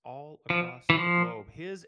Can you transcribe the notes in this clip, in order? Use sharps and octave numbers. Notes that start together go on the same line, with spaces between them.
F3
E3
F3